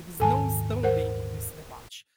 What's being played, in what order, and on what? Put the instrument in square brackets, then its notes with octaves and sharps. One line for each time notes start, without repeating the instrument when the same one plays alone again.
[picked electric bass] D#1 G#2 D#3 [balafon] A4 G#5 A5
[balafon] A#4 C5 F#5